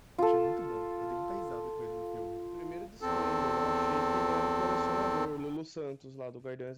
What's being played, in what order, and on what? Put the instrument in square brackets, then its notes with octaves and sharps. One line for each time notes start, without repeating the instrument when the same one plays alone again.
[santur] F4 A4
[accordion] E2 C4 A4